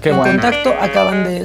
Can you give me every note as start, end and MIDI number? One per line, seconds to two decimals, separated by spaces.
0.12 0.24 66
0.25 0.35 55
0.37 0.50 45
0.52 0.64 62
0.66 0.80 49
0.83 0.93 49
0.96 1.11 74
1.12 1.26 56